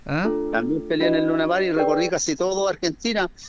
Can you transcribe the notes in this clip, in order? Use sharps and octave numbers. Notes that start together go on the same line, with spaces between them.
A3 D4 F4 A4
D4 F#4 B4 D#5
G#4 B4 D5 G5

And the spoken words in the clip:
¿ah? También peleé en el Luna Park y recorrí casi todo Argentina,